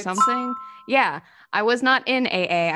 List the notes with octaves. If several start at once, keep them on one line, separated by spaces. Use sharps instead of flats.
C6 E6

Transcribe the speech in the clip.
or something. Yeah, I was not in AA.